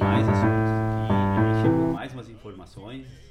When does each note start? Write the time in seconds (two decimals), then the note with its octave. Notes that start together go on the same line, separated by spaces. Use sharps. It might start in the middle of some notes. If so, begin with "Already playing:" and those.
0.01 G2
0.14 A2
0.28 G2
0.42 A2
1.10 G2
1.37 A2
1.64 C3 E3